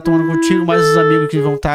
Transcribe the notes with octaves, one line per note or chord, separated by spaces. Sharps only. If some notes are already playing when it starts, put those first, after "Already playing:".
E4
A4
G#4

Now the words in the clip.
tomando contigo, mais os amigos que vão estar